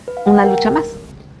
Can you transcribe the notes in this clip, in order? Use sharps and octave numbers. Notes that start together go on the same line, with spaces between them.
B4
F5
F#5
G5
A#4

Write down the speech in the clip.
una lucha más,